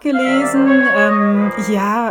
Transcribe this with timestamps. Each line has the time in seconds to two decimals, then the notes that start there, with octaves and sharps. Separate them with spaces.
0.15 F5
0.25 C3 D#3 G3 E5
0.40 D5
0.53 C5
0.66 C#5
0.80 C#5
0.93 C#5
1.06 D#5
1.33 A#2 F3 A#3 B4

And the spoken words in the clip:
gelesen. Ähm, ja,